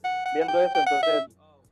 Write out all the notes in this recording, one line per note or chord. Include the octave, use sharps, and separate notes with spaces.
F#5
F#5
F#5
G5
G5
F#5
E5